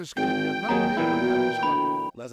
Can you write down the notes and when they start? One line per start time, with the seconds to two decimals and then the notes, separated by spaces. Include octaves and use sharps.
0.17 G#1 G5
0.69 D#2 D#3 F#3 G#4 A#5
0.97 E2 A#2 E3 E4
1.20 B2
1.63 D2 B5